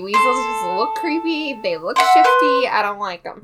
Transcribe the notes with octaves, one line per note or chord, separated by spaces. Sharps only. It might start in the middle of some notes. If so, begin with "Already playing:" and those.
A4 C6
E5 F#5 C6
B4 C6